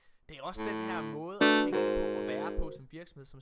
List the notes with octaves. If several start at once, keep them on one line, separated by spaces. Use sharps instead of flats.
A2
A3 D4 F#4 B4
G#2 F#4 A#4 C5